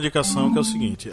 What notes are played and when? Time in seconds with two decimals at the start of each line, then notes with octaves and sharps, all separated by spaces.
0.24 G3
0.30 C#4
0.36 A#3
0.42 A3